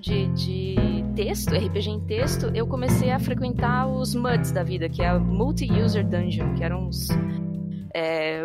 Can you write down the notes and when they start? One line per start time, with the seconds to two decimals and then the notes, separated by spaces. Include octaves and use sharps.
0.07 F2 C3 F3
0.77 B1 B2 G#3 B3
1.47 F#2 C#3 E3
2.18 F1 E2 B2
2.88 C2 A#2 F3 A3
3.58 D#2 D3 F3 G#3
4.28 E2 C3 E3
4.99 A#1 A#2 F3
5.69 A1 G#2 F3 G#3
6.40 C#2 C3 F3
7.09 G2 E3 G3